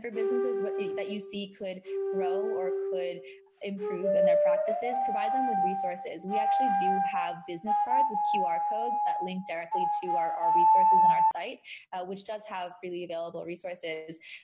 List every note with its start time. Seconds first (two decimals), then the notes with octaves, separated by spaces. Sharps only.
0.13 G4
1.85 G4
3.79 G#4
4.02 D5
4.55 D#5
4.65 E5
4.73 F5
4.83 F#5
4.92 G5
6.29 G5
7.67 G#5
7.89 A5
8.12 G#5
9.71 A5
9.75 G#5
10.05 G#5
10.40 A5